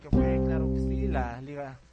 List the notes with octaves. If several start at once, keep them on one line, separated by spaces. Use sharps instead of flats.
C2 C3 C4